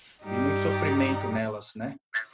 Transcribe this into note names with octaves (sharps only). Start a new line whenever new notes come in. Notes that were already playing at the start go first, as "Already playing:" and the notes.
G2 G3 D#4 G4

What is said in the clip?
vi muito sofrimento nelas, né?